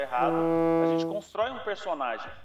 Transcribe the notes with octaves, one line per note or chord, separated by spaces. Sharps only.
E3